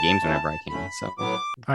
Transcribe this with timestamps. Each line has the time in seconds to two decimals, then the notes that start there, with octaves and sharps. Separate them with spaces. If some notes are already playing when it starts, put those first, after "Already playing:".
Already playing: A5
0.21 B2 A3 C#4 E4
0.69 D3 A3 C#4 B5
1.18 A2 F#3 B3 D6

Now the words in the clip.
games whenever I can. So. All